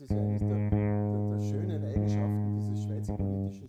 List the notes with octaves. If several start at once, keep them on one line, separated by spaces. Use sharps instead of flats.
G#2
G#2
G#2
G#2
G#2
G2